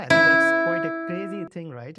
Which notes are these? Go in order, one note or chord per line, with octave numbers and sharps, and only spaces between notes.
E4